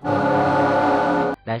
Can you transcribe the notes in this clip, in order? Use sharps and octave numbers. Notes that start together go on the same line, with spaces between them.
G#2 C#3 F3 B3 C#4 D4